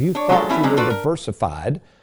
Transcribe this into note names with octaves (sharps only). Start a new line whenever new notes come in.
D4 C#5
F#3 G#3 D4 F4 A4 C#5
F#3 G3 B3 C#4 E4
D3 F#3 G#3 C4 C#4
D4 F4 F#4 A4 B4 D5
A#4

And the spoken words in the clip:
you thought you were diversified,